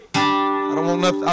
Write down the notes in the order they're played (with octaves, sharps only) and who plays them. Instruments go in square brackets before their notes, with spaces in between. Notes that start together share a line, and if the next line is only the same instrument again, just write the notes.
[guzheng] G3 D4